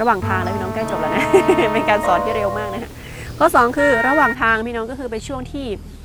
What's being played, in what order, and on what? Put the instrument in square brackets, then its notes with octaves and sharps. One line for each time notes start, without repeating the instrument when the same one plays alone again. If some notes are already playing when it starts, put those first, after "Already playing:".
[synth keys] G2 [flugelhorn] A3 [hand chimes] A#3 [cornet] A4
[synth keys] C#3 [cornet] D#4
[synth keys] B4 C#6 A#6 [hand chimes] D5 F5 C6
[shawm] A#4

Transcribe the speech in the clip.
ระหว่างทางแล้วพี่น้องใกล้จบแล้วนะเป็นการสอนที่เร็วมากนะฮะข้อสองคือระหว่างทางพี่น้องก็คือเป็นช่วงที่